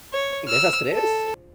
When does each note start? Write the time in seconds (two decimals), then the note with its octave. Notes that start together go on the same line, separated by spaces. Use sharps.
0.13 C#5
0.48 E6 F6
0.91 A4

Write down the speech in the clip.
¿De esas tres?